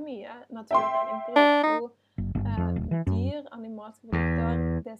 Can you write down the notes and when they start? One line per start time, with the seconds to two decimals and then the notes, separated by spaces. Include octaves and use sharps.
0.71 E5 G5 C6
1.36 D4
1.63 D#4
2.18 F#1
2.35 G1
2.57 F2
2.76 D#1
2.91 E3
3.07 F#2
4.12 E2